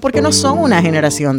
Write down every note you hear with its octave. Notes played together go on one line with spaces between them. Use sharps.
G2 A4
F3 A3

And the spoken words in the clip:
porque no son una generación